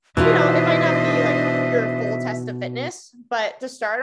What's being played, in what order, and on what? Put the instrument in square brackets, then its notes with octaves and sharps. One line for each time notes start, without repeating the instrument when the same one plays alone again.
[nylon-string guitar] B2 D#4 F4 [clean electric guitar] E3 [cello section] D4 C5 D#5 [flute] E5